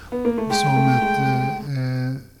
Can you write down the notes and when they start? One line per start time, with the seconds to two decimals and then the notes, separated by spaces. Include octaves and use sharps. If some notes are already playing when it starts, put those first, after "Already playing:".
0.12 B3
0.25 A#3
0.38 A3
0.50 G#3 G5
0.76 A3
1.02 G#3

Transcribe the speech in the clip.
som ett, eh, eh,